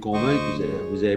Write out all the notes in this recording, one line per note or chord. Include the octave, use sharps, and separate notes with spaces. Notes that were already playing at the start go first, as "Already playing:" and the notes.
D2 C5 D#5 C#6
G#4 C#5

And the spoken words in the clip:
convaincre. Vous n'avez